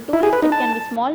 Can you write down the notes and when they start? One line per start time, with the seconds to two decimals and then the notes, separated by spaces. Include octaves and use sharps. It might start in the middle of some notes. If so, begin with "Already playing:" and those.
0.13 E4
0.23 G#4
0.33 B4
0.42 D#4
0.52 A5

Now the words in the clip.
two is it can be small,